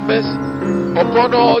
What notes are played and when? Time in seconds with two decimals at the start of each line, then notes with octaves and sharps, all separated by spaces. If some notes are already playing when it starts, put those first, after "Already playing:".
Already playing: C#3 G#3
0.24 F1
0.61 F3 G3
1.00 E2 A#3
1.37 C#3 G4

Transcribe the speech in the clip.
mercy upon all